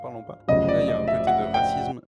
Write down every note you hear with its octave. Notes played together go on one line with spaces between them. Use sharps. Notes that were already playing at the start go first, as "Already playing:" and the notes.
Already playing: F5
F1 F2 C#3 F#3 D#5
D5
D#5
E5
F#5
G5